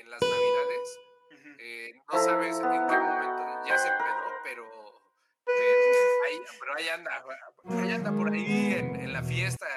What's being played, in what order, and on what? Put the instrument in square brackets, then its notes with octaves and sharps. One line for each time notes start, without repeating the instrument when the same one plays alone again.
[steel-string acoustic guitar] B4
[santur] F3 E4 A4 A#5
B3
D#4 F#4 G5
C5 F#5 G5 B5
A#4
[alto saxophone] B4
[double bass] F#3 A#3
D#3 G#3
G#3 B3
F1 D#3
E2 B2